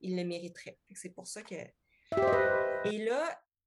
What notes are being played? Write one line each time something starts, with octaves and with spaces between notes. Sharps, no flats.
E5
G4
C5
D#5
B4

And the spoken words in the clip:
le mériterait. C'est pour ça que. Et là,